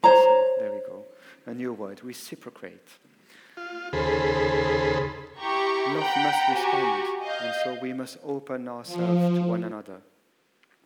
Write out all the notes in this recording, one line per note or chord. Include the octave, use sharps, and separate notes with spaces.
C5 C#5 A#5
F4
D#2 C#3 G#4 A4 C5 B5
E4 G4 A#5 C#6
F#5 G5 A#5 B5
F#4 G4 G#5 A#5 C#6
D#5 F5 G6
F3